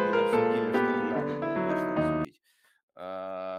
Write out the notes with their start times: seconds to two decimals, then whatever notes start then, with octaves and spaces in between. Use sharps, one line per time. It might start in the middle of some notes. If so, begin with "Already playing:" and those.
Already playing: F3 G#3 B4 C5
0.13 A#4
0.33 A#2 A4
0.74 B3 G4
1.15 D3
1.42 E4
1.56 F#3
1.69 D#4
1.96 D#2 D#4